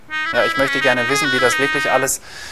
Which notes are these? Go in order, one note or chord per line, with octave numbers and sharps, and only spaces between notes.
D#4
E4
F#4
E4
E4
C#4
D#4
D#4
G#4
F#4
E4
D#4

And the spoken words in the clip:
Ja, ich möchte gerne wissen, wie das wirklich alles